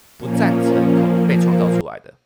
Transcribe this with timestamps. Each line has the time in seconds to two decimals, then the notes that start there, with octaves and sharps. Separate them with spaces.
0.18 A#2 F3 A#3 C#4
0.94 A#2 F3 A#3